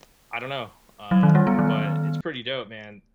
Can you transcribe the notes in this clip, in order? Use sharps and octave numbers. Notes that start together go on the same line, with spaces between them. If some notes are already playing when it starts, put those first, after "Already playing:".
F#3
D#3
G3
B3
D#3